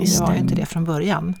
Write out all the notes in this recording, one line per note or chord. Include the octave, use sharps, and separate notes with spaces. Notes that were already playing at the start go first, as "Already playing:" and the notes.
Already playing: F3 G#3
C#2
C3